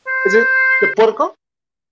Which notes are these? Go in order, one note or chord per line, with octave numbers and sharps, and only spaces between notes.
C5